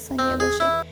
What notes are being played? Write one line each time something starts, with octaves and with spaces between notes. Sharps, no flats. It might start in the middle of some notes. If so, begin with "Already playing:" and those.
C4
G#4
E4